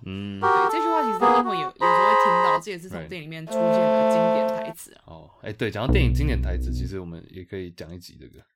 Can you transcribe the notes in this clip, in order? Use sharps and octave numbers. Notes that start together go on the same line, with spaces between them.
F#4 G4 A#4
A4
A#3 B3 G#4
F#4
G#4 C5 A#5 B5
A3 C5
B1